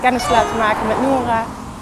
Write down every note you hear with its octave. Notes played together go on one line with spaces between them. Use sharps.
F#5
D5
F4
G#4